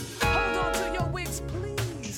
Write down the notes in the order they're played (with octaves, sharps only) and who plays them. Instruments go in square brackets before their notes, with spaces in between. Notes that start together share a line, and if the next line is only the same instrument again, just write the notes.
[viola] A#4 [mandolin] C#5 E5 G#5